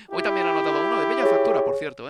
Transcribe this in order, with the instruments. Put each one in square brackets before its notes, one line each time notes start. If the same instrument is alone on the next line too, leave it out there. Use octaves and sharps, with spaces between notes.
[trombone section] E4 G4
[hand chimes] G#4 C#5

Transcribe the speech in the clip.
Hoy también ha anotado uno de bella factura, por cierto.